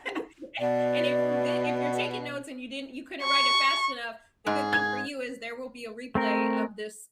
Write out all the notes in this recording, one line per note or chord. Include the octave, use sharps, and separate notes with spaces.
B2 D5
C#6
G#2 G#4
G#6
A3 C4 A#4